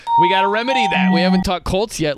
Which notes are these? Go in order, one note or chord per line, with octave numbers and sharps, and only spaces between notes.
A#5
G5
F#3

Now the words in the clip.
we got to remedy that. We haven't taught Colts yet.